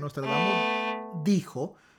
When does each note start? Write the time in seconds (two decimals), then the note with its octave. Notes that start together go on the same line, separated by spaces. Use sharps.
0.24 A3 B3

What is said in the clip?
Nostradamus dijo